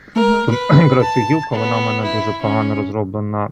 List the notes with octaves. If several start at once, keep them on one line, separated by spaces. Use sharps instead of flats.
A#4
B4
A5
B3
E4
C#4